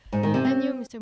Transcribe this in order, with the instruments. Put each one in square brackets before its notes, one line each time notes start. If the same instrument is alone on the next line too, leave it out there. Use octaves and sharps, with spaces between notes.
[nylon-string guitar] G#2
D#3
C3
C4